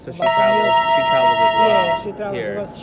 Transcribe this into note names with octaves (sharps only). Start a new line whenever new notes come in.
E5 A#5